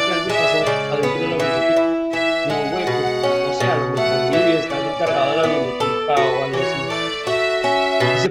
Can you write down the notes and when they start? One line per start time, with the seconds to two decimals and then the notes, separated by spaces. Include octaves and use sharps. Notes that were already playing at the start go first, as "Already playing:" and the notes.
Already playing: E3 D4 D5
0.29 G#3 E5
0.66 C#3 D5
1.03 B3 B4
1.40 E3 E5
1.76 E4
2.13 E3 E5
2.50 G#3 F#5
2.87 B2
3.23 C#4
3.60 B2
3.97 A3 F#5
4.33 E3 E5
4.70 C#4 D5
5.07 E3
5.43 B3
5.80 A4
6.17 F#4 B4
6.53 E3 C#5
6.90 A3 D5
7.27 F#4 E5
7.63 C#4 E5
8.00 B2